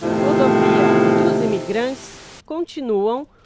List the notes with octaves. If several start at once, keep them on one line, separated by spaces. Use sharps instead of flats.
E2 A2 C3 D#3 F3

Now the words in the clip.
rodovia dos imigrantes continuam